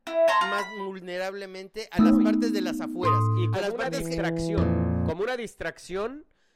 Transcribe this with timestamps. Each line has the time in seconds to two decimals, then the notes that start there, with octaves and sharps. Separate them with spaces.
0.07 E4
0.28 C#5 A5 A#5 C6
0.41 F4 A#5
0.58 B5
1.99 A3 B3 D#4 E6
3.03 A2 C6 D#6
3.86 E3
4.58 F2 A#2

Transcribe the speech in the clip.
más vulnerablemente a No, las partes de las afueras. Y a como las una que- distracción, como una distracción